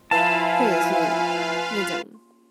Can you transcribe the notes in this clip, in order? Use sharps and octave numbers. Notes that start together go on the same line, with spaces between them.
F3 E4 F4 B4 F5 G#5 A5